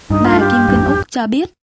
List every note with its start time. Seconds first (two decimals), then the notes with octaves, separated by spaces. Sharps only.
0.10 G2 D#4
0.25 F4
0.40 G4
0.69 G2
0.76 F2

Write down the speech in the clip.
Bà Kim Kinh Úc cho biết.